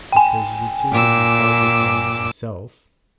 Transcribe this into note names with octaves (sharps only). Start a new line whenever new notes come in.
G5 G#5
A#2 D6 E6